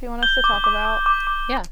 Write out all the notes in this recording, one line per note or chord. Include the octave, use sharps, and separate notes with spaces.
G6 G7
D6
D6
D6
D6
D6